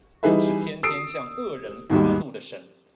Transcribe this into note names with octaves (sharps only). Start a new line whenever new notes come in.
E3 G3 D#4 G#4 B4 E5
D#6 E6 C7 D7
D#2 G#2 B2 G3